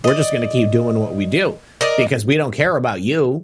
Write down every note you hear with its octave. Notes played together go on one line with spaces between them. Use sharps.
D5 D#5
A#4 D5 D#5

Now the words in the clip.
We're just going to keep doing what we do because we don't care about you.